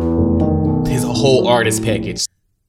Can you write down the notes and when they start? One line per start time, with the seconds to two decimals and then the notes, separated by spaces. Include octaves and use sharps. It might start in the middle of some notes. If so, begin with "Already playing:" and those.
Already playing: E2
0.17 F1
0.41 D#3
0.65 B1
0.90 B1
1.14 A2
1.39 F#3
1.62 A2
1.88 A#1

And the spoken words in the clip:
his whole artist package.